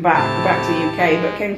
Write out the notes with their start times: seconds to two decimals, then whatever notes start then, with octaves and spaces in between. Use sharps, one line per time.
0.14 A2 C#3 A3 C4 E4 G4 A5
0.98 G#3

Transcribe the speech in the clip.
back, back to the UK, but came